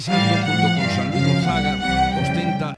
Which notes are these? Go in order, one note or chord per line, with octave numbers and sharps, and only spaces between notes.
A2 E3 G3 F5
A2 F3 F#5
G2 E3 G3 F5
F#2 C#3 F3 F5
C2 B2 G3 F#5
C2 C3 E3 G3 F#5
F2 C#3 E3 G3 G5